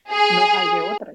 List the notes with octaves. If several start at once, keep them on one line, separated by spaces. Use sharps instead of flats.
G#4